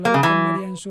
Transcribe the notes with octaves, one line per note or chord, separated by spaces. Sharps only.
A#3
C#3
E3